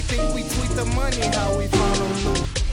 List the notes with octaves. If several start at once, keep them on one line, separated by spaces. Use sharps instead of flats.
C3 D#3 A#3 D4 D#5
A#2 A3 D4 F4
D3 A3 C4 F5
D#5
D5
C2 A#2 G3 D4 F4 G4
D3 F3 C4 F4